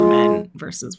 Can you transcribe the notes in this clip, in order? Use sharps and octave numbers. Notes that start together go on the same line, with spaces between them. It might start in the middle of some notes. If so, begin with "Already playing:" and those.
Already playing: G#3 F4